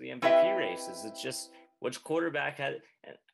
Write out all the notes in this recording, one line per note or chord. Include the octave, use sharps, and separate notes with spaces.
C4 E4 G4 B4 D#5 E5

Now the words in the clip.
the MVP races. It's just which quarterback had